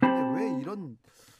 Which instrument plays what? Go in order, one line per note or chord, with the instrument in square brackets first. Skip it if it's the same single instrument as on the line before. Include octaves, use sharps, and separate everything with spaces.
[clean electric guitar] C4 G4 C5 A5 B5